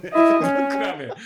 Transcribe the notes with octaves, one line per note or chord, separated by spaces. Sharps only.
E4 D#5
C#4